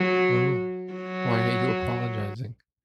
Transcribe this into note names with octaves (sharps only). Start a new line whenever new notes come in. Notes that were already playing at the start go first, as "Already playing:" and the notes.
Already playing: F#3
F#3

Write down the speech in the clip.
Oh. Why are you apologizing?